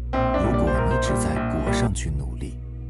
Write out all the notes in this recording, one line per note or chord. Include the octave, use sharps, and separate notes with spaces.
A#1 C4
D4
A#2 G3
D5
C5
A#1 A#4
C5
A#2 G3
A#1
A#2 G3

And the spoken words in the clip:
如果你只在果上去努力，